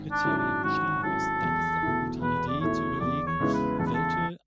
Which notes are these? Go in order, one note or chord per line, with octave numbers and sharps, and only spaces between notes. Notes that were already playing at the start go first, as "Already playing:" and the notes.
Already playing: G#1
D4
G#2 F#3 C#4 E4
D4
G#1 F#4
G#2 F#3 C#4 E4 A4
E2
B2 A3 E4
E2 B4
D5
B2 A3 E4 C#5
E2 D5
C#5
C#3 G#3 B3 E4
B4
E2 A4
B4
A4